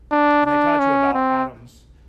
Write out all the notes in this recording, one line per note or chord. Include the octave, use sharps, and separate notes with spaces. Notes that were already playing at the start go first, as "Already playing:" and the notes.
D4
D4
C#4
C4